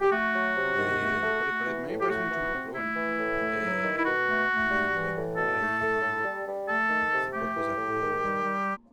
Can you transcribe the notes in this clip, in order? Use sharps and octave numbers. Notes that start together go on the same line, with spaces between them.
G4
A3 F#4
F#3
C3
D#3
A3
A3
A3
E3
A2
G4
A3 F#4
E3
C3
A3 E4
E3
A2
A3
F#3
D#3
E4
B2 F#4
A3
A3
G3
E3
A2
B2 A4
A3
A3
A2
G3
G3
A3 A4
D#3
C3
A3 G4
E3
A2
D#3
G3
G3